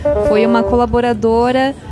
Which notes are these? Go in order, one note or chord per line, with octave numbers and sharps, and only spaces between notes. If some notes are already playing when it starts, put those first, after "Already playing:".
D4
G#3
D4
G3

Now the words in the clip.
foi uma colaboradora